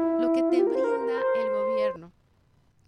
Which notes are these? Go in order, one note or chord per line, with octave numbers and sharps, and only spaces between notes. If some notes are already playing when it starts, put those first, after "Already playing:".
Already playing: E4
F4
G4
A#4
C5
A#4
A#4
C5